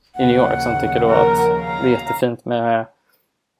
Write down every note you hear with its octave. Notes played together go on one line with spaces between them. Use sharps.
D#2 C#3 F3 F#5
A#4
F5 A#5